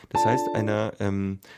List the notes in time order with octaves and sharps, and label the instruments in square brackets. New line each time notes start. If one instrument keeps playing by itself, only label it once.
[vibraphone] D4 F4 A4 D5 [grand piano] A5